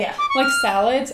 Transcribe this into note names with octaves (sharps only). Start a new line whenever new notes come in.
D6
C#6
F6